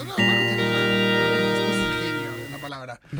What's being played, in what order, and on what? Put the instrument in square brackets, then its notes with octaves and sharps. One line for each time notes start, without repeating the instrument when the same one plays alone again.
[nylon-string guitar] A#2 [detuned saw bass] G3 [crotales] A#6 B6 F7
[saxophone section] D#4 A#4